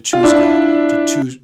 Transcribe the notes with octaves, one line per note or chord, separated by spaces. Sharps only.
F4
D4 E4